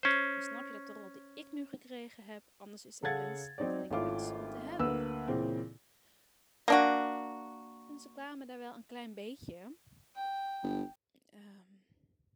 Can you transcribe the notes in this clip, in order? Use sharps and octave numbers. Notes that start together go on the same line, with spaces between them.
C#4 C5
C#3 A4 F5 F#5 G#6 A6
F#3 C4 D#4 C#5 D5
G#1 A3 C#4 E4 F4 D6
D2 A#3 B4 E6
A#2 C#3 E3 C4
A#3 D4 F#4
G5
G1